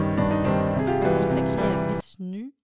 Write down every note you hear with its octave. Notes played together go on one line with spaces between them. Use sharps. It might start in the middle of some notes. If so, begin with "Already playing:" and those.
Already playing: G2 D#3 G3 C#4 D#4
G2 D4
D#4
D#3 G3 C4 D4
C3 G#4
F4 G4
E3 G3 F#4 G#4
C3
E3 G3